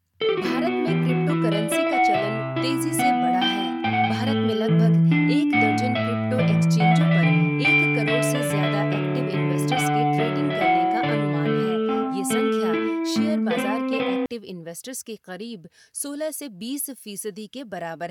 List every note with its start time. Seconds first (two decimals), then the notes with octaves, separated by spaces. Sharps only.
0.21 A4
0.29 G4
0.37 F#4
0.45 B3 E4
0.67 F#4
0.87 E3 G4
1.09 F#4
1.29 E4
1.52 D5
1.72 E4 E5
1.87 E5
1.93 F#5
2.14 C3 E5
2.56 E4
2.99 B3 F#5
3.41 E4 G5
3.84 A2 G5
3.93 F#5
4.04 G5
4.27 A3
4.68 E3
5.11 D4
5.53 A2 F#5
5.95 A2 E5
6.38 E3 D5
6.80 E3 F#5
6.91 E5
7.01 D5
7.11 E5
7.22 D3 G5
7.65 D3 G5
8.08 D3 E5
8.35 D5
8.50 D3
8.63 E5
8.92 F#3
9.34 D3
9.72 G5
9.76 D3 F#5
10.18 F#3 E5
10.50 E5
10.61 E4 F#5
11.03 D3 D5
11.45 A3
11.89 C4
12.30 A3
12.74 E4
13.16 A3
13.51 B4
13.57 C4 C5
13.93 C5
14.00 C4 B4